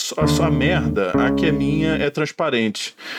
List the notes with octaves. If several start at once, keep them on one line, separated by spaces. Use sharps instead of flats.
D#2 D3
C#2 C#3